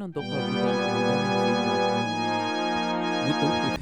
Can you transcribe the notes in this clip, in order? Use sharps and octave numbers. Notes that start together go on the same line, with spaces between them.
A#2 G3 B3 G5
G#5
F3 A#3 D#4
G#5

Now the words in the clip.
untuk kebutuhan-kebutuhan yang sifatnya butuh gitu